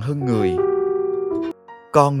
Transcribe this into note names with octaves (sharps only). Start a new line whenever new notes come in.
F#4
F#4
G4
E4